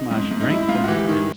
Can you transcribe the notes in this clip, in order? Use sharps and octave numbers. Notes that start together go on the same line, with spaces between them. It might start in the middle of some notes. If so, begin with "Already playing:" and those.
Already playing: D#4
G#2
G#2
D#4
G#2 E4
E4
G#2 F4
F#4
E3 G4
D#3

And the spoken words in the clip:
my strength, and, and